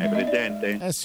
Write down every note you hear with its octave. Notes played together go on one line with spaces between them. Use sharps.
E5
D#5
D#4 D5
G#3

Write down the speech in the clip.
hai presente? Eh sì.